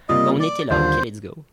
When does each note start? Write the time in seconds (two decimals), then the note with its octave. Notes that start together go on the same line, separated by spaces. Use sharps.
0.09 C3 G3 A#3 F4 D#5
0.40 D5
0.70 D#2 D3 G3 D4 F4 C5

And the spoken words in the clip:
ben, on était là, ok, let's go.